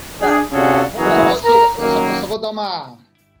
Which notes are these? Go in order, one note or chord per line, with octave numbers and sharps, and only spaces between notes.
D4 G#4
C3 C#4 F4 F#4 G#4 A4
F#1 E3 E4 F#4 G#4 A#5
A#4 A#5
F#2 D#3 F#3 A#3